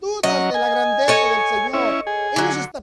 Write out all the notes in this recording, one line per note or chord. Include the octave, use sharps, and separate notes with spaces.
F#3 C#4 D#5
G#5
A4 C#5 D#5
C#4 E4
G#4
D3 F#3